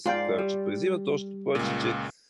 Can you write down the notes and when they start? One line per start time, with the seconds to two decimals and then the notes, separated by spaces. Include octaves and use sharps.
0.06 G#2 F4 D5 G5 C6
0.38 G3
1.55 C#2 A#2